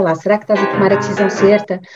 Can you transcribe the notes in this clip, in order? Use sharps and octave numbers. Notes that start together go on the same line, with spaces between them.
C#4 D#4 E4 G4 B4 C5
D#2 C3 G3 B3
G#2 C3 G#3
G#3 A3 B3 F#4 G#4
F#2 C3 E3 F#3 G3
B4 G#5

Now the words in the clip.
lá, será que estás a tomar a decisão certa?